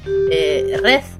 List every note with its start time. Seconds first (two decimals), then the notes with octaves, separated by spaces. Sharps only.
0.06 G4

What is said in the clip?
eh, Red